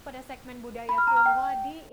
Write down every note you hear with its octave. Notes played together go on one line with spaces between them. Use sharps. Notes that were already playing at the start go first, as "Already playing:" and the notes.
B5
F6
A#5
F6
G5